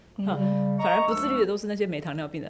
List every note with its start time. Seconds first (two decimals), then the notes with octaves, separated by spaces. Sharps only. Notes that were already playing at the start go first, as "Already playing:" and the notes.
0.22 C#3 G3
0.78 D#5 A#5 C#6
1.06 D2 F3 G#3 D4 C#6 E6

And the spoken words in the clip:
哈反而不自律的都是那些没糖尿病的。